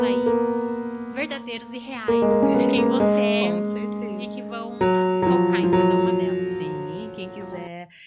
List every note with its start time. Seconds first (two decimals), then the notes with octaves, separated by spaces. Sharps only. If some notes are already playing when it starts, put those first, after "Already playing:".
Already playing: A#3 B3
0.26 A#3
2.08 A#3
2.22 G#3
2.31 A#3
2.42 C#4
2.54 B3
2.77 A#3
3.00 G#3
4.81 F#3
5.22 F#3
5.26 F3
5.63 F3
5.73 F#3